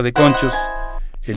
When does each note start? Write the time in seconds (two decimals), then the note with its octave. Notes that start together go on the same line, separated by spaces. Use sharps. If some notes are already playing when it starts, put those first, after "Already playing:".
0.16 E4 C5 D#5 F#5
0.34 F#5
0.53 G#5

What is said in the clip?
de Conchos el